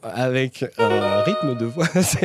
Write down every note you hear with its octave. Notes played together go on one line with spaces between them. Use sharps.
A#4
F#4
D#5